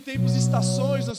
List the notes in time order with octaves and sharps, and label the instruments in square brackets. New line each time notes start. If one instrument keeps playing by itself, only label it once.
[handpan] B2 [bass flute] F#3